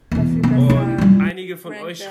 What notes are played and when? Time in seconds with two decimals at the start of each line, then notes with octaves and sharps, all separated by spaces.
0.12 E2 B2
0.43 C3 B3
0.70 E4
0.98 G3 F4